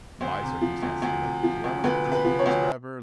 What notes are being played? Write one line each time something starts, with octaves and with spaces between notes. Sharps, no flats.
D2 C5
C3
F3
D2
D2
C3
F3
D2
D2 B4
C3
B4
F3
C#5
D2